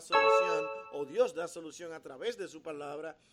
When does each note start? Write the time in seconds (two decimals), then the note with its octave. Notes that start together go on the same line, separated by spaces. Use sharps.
0.12 A4 C#5 E6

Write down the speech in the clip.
solución o Dios da solución a través de su palabra